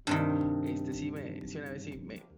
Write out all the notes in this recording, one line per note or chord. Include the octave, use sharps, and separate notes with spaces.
G2 C3 D#3